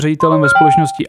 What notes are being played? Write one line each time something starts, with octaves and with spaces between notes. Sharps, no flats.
C6
C#5
F6
G5